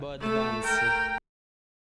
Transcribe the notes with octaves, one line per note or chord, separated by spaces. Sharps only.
A3 A4
A#4 G5